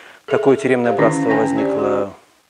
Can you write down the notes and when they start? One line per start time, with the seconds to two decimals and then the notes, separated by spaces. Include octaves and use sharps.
0.28 G#4 A4 E5
0.85 G4 C5 F5
0.98 D3 D#3 C#4 D4 E4
1.29 C#4 D4 B4 G5 G#5
1.57 G4 C5 D5
1.79 F#4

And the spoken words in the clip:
такое тюремное братство возникло